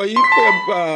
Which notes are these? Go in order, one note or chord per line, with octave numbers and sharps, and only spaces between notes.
C6
B6
A5
B6
B5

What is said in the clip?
Aí a,